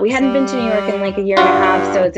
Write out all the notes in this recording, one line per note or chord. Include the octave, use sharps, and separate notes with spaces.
G3
G2 F4 F#4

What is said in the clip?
we hadn't been to New York in like a year and a half, so it's